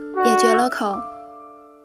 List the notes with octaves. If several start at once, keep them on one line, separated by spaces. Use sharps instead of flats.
F#4